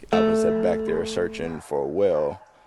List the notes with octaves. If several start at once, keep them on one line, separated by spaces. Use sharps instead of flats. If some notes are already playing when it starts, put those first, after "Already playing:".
A3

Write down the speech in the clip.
I was back there searching for a well